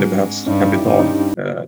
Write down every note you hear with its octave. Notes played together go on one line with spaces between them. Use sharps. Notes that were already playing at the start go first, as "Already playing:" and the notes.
Already playing: G#2 G#3 C4 D4
G2 G3 C#4 D#4
D4 E4
G2 G3
C#4 D#4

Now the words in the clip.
det behövs kapital eh,